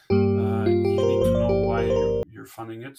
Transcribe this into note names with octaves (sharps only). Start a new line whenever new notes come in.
G2 G3 A#3 G4
F4
G4
C5
A#4
G1 G2 F3 A#3 C5
D5
G4
G4
A#4
C5
A#4